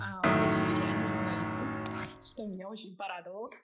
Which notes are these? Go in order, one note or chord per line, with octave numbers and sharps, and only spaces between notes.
A1 F#2 A2 D#3 E5 D#6